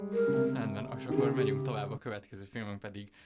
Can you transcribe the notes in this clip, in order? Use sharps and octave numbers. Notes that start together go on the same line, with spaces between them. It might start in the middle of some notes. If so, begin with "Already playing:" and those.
Already playing: G3 G#3
A#4
C#3
C3
D#3 G4
C#3 G#4
G4